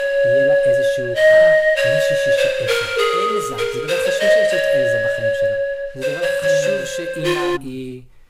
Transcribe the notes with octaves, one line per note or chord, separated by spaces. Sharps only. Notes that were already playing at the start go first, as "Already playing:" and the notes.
Already playing: C#5
D#5
C#5
C5
A#4
G#4
A#4
C5
C#5
D#5
C#5
C5
C#5
C#5
C5
F4